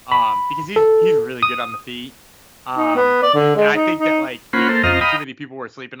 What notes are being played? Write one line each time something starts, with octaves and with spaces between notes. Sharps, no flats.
B5
A4
D#6
D#4
B3
D5
D3
G#3
D#4
D#4
A#3 C#4 F4 C5 F#5 B5
A#3 A4 C5
F2 C5 D#5 F5 A#5
D#5 F5 G5 A#5 B5 D#6